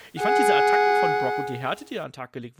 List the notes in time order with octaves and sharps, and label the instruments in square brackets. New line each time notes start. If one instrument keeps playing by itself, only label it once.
[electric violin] G#4 F#5